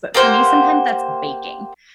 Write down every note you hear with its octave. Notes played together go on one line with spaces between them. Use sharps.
A#3 G4 C5 F#5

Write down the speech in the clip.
But for me, sometimes that's baking.